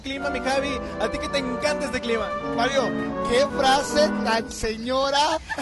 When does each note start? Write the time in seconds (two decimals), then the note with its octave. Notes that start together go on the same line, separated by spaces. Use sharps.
0.15 F#3 B3 D4 F5
0.52 E3 G#3 C4 D5
0.89 E3 G3 C4 D5
1.27 D3 F#3 A#3
1.64 F#3 B3 D4
2.00 G3 C4 D5
2.38 D3 G3 A#3 C#4
2.75 D3 F3 A3 C#4 D#5
3.12 F#3 A3 C#4 C#5
3.49 E3 G3 B3 D4 B4
3.86 D#3 G#3 B3 D4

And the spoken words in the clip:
clima, mi Javi. A ti que te encanta este clima. Mario, ¿Qué frase tan señora